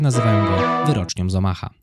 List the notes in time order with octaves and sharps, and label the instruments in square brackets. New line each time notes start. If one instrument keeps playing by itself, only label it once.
[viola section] E3 E4 [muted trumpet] D#5
[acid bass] B3 [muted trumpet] D5